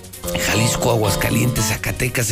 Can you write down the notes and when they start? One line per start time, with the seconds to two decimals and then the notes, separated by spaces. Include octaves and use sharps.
0.24 F2
0.51 D3 F3 B3
0.77 F2
1.04 D3 F3 B3
1.31 D2
1.57 A3 E4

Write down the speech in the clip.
Jalisco, Aguascalientes, Zacatecas.